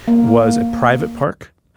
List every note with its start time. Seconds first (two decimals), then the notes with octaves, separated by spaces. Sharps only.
0.08 A#3